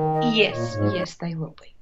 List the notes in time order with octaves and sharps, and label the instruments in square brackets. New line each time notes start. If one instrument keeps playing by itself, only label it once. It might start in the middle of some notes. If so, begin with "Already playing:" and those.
Already playing: [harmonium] D#3
[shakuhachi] D#5
[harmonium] A#2 [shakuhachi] C#5 D#5
[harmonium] G#2